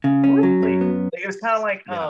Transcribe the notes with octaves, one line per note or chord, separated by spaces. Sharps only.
C#3
C#4
F#3
F#2
B3